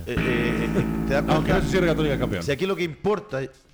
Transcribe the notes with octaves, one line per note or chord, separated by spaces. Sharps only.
A1 A2 C3 D#3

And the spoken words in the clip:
Eh, eh, eh, te das Aunque no se cierre Católica campeón. Si aquí lo que importa,